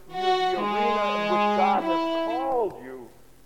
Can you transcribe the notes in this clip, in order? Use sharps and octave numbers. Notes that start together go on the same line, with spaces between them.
F#4
G#3
E4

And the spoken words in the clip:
you, the arena in which God has called you